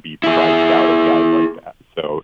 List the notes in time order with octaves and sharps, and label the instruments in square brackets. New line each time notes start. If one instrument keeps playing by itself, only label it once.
[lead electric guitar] E4 G#4